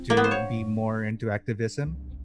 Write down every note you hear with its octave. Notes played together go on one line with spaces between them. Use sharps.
A#3
B3
C5
C#5